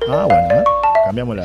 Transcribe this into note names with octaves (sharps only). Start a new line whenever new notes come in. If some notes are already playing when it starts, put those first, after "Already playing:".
A#4
D5
F5
D5
C#6
A5
E5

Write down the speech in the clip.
Ah, bueno, a ver, cambiamos la...